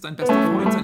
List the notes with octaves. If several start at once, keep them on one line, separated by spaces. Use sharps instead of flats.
B3
A3 C#4
E3
F#3
G3
A3